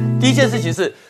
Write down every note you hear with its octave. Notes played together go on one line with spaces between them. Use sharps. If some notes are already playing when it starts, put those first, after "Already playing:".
Already playing: B2 A3 E4
A4
A4